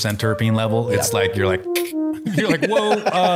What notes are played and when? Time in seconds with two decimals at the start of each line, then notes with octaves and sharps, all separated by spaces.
0.21 D5
0.43 C#5
0.64 C5
0.85 B4
1.07 A#4
1.35 F#4
1.63 F4
1.91 D#4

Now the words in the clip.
terpene level, it's like, you're like, you're like, whoa, uh,